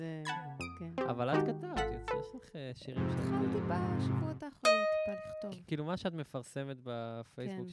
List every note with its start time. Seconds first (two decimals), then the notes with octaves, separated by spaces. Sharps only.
0.25 F#5 A5 B5 G#6
0.60 F2 D#6 D7
0.98 C4 G4
1.33 D#3 G#3 D#4 F#4 G4
1.76 G#1 F4 A4 F#5 B6
2.08 A4 B4
2.95 F2 G#2 C3
4.65 D#5